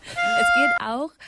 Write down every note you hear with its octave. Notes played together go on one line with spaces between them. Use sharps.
F5